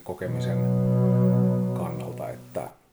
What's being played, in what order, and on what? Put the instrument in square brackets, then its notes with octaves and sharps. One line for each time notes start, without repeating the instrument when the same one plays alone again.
[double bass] B2 F#3